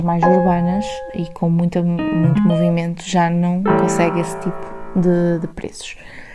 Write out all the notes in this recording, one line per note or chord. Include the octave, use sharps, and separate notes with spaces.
C5 G#5
D#4
C#3
G#3
D#5
A1 G3 A4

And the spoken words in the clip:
mais urbanas e com muita, muito movimento já não consegue esse tipo de, de preços.